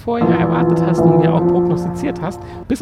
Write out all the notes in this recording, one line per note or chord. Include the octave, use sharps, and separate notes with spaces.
A#1 E3
A#2 F3
A#1 E3
F3